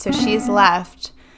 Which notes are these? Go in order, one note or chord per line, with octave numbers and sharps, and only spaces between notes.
C#4
D4
B3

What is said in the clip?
So she's left